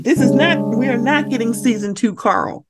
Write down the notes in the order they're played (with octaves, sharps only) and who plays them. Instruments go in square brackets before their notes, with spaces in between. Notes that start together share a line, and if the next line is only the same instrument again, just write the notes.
[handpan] C#3 G3 G#3 C#4 D4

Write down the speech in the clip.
This is not. We are not getting season two, Carl.